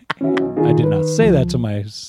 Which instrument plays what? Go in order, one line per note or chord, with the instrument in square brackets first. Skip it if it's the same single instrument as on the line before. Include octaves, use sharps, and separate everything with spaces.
[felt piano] E3 E5 [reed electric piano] C#4 F#4
[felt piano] B1
[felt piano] D#3 D#4 [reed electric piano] F4 G#4
[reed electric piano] B4
C#2 F3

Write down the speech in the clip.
I did not say that to my